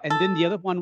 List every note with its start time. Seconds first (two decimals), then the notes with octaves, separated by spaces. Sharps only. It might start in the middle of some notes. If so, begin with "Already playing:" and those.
0.10 A4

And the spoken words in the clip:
and then the other one